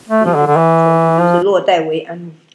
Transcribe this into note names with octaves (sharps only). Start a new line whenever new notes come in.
A3
F3
D3
D3
E3
F3